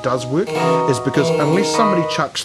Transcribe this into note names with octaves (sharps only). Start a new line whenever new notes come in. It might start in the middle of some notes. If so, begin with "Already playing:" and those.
Already playing: D#4 G#4 D#5
D#3
C#3 E3 F#4 A#4 D#5 A#5
E3
D#3
C#3
D#3
B4 D#5 A#5 C#6